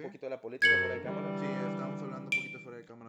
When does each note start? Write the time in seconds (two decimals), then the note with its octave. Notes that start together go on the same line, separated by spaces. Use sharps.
0.62 F#2 A4 A#4 G#6 C#7 F#7
1.01 D3 E3 G3
2.32 D7